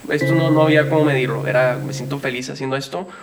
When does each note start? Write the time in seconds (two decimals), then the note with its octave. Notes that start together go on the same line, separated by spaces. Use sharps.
0.21 C#3 C#4 E4 C5 B6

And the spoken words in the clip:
Esto no, no había cómo medirlo, era, me siento feliz haciendo esto,